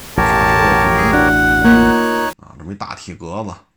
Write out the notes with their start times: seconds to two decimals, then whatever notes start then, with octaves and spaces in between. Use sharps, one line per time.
0.17 A1 E2 B2 G4 A#4 C#5 A5
0.71 F#5
0.97 G#4
1.13 D4 F#4 F#5
1.64 A#3 D#4 F4 C#5 F#6